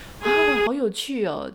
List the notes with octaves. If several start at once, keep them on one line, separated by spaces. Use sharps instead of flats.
G#4